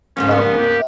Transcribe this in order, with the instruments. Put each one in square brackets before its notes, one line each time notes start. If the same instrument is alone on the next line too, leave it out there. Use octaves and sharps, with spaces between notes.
[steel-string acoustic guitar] F2 G#2 C#3 [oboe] C#4
[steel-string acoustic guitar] A#3 [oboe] B3
[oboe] G4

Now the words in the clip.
una